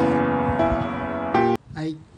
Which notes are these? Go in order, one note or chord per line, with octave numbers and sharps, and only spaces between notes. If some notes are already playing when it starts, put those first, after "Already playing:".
Already playing: F#1 E2 C#3 E3 B3
E4
A#2 G4